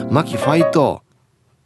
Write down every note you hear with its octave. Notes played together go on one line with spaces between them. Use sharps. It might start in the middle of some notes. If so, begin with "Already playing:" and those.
Already playing: A#2 G3 C4 E4
C#5
C5 D5
C#5 D#5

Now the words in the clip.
マキファイト。